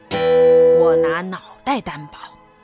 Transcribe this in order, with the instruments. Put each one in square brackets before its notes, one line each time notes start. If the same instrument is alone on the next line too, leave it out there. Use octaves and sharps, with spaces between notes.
[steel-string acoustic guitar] E2 E3 E4 B4 D5 G5